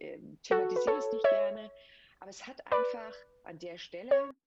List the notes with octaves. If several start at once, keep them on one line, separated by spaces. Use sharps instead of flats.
F#4 A4
B4
A4 C#5
C#5 E5
B4 D5
C#5